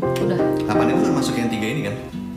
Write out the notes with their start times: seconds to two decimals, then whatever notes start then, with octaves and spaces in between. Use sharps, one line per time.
0.02 C3 F3 G4 C5
0.21 F4 A#4
0.39 D#4 G4
0.75 D#4 G4
0.93 C4 F4